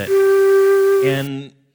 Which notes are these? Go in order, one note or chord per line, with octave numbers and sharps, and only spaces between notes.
G4